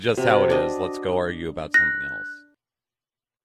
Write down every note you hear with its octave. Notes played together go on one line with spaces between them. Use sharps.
C3 F#4
D4 D#5
F#6 A#6